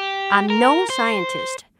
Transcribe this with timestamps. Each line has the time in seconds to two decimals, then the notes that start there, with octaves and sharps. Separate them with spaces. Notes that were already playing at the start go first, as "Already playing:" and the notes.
Already playing: G4
0.50 A#4
0.90 C5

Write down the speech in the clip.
I'm no scientist.